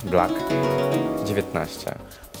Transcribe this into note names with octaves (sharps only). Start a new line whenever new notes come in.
C#4
D#4
E4
F#4
C#3 F#3 B3 E4 G#4
F#4 A#4
C#4
E3 A#3 C#4 D#4